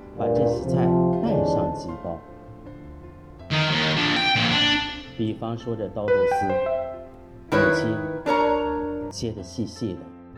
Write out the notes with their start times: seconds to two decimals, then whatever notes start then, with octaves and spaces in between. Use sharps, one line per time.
0.16 D2 G2 A#2
0.64 C3 F3
1.22 E2 G#2 D3 G#3 C#4 D4
3.51 D#3 D#4
3.70 D#2
3.97 F3 D4
4.16 G5
4.36 F2 A#2
4.51 D4
6.08 B4
6.31 G5
6.50 C5
6.66 E5
7.52 D#3 E4 B4 C#5
8.26 D4 A#4 C#5 A#5